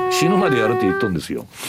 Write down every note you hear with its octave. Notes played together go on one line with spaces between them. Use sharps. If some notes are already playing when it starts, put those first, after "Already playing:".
Already playing: F#4
G4
F#4
G4